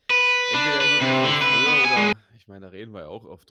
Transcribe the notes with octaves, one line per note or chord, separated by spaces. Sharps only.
B4
D4
B4
C3
D3
B4
B3
G#5
G#3